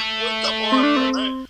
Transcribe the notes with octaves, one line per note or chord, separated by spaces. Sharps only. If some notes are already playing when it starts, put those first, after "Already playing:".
Already playing: A3
C4
D4
C4